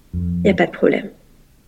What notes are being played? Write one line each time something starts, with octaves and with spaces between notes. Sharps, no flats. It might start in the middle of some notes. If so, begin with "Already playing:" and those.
F2